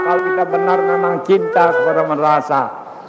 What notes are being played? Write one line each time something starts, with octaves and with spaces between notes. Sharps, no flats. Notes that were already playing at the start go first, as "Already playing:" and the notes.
Already playing: F#4
G4
A4
B4
B4
C#5
D#5